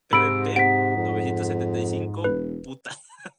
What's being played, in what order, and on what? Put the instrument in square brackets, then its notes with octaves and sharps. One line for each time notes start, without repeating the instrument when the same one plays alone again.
[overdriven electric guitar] G#2 [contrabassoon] C3 [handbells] B5 [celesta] E6 D7
[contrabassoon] C3 [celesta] F#5 B6 [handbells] D7
[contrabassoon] F2
[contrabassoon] E1 [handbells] B4